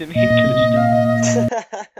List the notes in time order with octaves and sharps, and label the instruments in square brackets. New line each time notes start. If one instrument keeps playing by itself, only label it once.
[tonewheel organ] A#2 [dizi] D#5
[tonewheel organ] A#2
C3
A#2
[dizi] F5
D#5
D#5
D#5